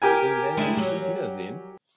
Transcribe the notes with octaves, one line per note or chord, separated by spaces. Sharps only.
G4 A#4 G#5
G#3 D4 E4
F#3